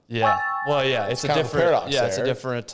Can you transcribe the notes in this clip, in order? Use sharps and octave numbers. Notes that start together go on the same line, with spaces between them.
G5 G#5 C#6 E6 A6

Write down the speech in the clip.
Yeah. Well, yeah, it's, a kind of a different. paradox yeah, it's a different.